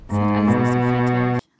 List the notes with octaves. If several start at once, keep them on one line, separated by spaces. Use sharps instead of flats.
G#2
B2